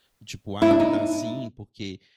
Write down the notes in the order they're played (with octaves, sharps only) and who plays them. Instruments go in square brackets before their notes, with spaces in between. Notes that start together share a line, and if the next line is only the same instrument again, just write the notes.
[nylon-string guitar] E4
D4
D#4